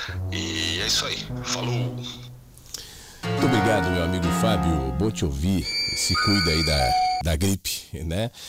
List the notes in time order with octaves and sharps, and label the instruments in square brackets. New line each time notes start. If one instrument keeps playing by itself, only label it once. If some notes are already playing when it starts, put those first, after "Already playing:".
[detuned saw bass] F#2
G#1
B2
[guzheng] A2 F3 A4 F5 B5
C#3 C#4 C#5 F#5 C6
A#4 B4 D5
E4
F#2 F3 G#4 A5 A#5
[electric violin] C#7 D7
[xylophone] D#6 F6 F#6
F#5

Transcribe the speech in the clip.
E é isso aí. Falou! Muito obrigado, meu amigo Fábio. Bom te ouvir. E se cuida aí da, da gripe, né?